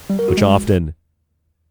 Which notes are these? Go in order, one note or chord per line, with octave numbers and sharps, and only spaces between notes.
G3
A#4
F#4
G#3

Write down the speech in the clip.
which often